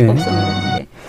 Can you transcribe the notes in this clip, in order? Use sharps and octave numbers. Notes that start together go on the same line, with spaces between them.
G#1 G2 D#3 F#3 F#5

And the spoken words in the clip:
불법성이라는 게.